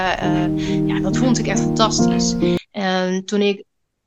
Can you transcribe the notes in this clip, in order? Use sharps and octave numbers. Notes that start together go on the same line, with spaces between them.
D#3 G3 D#4
D#3 G3 D#4
D#3 A#3 F4
D#3 A#3 F4
F3 A#3 F4
F3